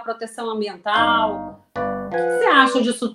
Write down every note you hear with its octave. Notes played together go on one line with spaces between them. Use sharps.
G1 D#4 F5
G1 B4 D5
F3 B4 F#5 G#5
B4 D5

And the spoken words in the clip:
proteção ambiental? O que, você acha disso